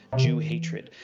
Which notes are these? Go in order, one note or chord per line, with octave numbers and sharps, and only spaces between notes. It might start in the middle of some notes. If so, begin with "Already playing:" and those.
C3
D#3
E3